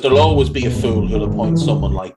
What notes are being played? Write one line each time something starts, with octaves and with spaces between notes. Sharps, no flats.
G2
D2
B2
G#2
F#2
F#1
D#3
G#2
E3
D3
C2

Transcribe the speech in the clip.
there'll always be a fool who'll appoint someone like